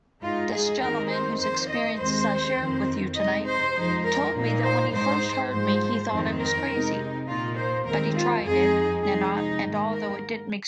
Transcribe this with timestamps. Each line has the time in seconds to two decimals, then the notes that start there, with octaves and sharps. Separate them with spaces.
0.22 G#2 G#3 D#4 F4
0.52 G#4
0.81 D#2 D#3 C4 D#4 A#4
1.10 C5
1.40 F2 D#3 A#3 C5
1.69 D#5
1.99 D#2 D#3 G#3 C4 C5
2.57 F2 D#3 C4
3.16 C3 G#3 D#4 D#5
3.45 C5
3.75 F2 F3 G#3 D#4
4.05 A#4
4.34 A#2 A#3 D#4
4.63 C5
4.92 G#2 G#3 D#4 C5
5.51 G#2 F3 G#3 C5
6.10 F2 D#3 C4 D#4
6.39 A#4
6.68 C3 G#3 D#4
7.28 A#2 A#3 D#4 F4
7.57 C5
7.86 D#2 D#3 G#3 C4 A#4
8.15 F4
8.44 F2 F3 G#3 C4 D#4 G#4
9.03 C3 F3 G#3 D#4 G#4
9.33 D#4
9.63 G#2 D#3 A#3
9.92 A#4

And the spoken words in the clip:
This gentleman whose experiences I shared with you tonight told me that when he first heard me, he thought I was crazy. But he tried it, and, not, and although it didn't make